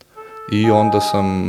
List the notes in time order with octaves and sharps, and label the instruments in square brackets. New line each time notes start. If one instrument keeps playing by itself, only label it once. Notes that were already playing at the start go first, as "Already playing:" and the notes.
[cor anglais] A4
[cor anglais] D#4 [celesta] G#5